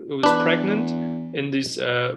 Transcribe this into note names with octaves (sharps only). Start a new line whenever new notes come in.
E2 D4 B4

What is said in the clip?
who is pregnant in this uh,